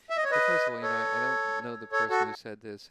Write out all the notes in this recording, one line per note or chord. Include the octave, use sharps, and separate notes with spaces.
E5
D#5
C#5
B4 D#5
A4 C#5
A4 C#5
F#4 A4